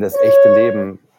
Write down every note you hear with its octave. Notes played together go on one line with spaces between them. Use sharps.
C#5